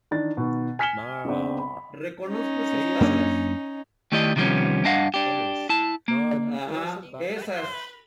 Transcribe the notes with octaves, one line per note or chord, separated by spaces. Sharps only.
D#3 E3 D4 A6
B2 D#3
G#5 F6 B6 C#7 E7 G7
C#3 B3 C4 D4
B5
C#4 D#4
F#2 A#3 D4
D#3 A3 E4 G4 D5 D#5
C3 D#3 F3 G3 B3 C#4
G2 D4 D#5 F5 F#5
D4 G4
E4 A5
A#3